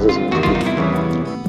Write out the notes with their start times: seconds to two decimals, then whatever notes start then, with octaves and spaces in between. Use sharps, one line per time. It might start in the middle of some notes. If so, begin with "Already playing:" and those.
Already playing: G2 D3
0.09 F4
0.31 E2 C3 D#3 F#4
0.43 F4
0.55 D#4
0.66 E4
0.77 E2 C#3 E3